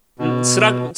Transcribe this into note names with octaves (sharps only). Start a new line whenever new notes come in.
B2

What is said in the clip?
Será